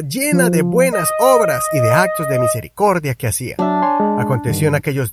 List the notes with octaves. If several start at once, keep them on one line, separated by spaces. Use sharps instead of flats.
F3
D#5
F#3 D4 E5
C#5 G#5 C6
G#3
G2 D3 D#3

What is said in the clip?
llena de buenas obras y de actos de misericordia que hacía. Aconteció en aquellos